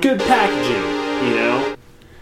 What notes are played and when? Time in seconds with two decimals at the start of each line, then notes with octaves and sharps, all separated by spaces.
0.19 D4 G4 G#4 A#4 C5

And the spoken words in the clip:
Good packaging, you know.